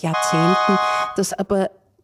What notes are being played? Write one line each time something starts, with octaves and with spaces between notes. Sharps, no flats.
D#5 F#5 G#5 C6 C#6 D#6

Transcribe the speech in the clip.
Jahrzehnten, das aber